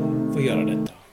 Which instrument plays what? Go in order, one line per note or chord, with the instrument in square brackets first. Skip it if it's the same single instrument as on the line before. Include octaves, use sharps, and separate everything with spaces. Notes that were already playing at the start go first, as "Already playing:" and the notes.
Already playing: [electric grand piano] C3 D#3 A3
C3
D#3 A3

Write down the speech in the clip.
få göra detta.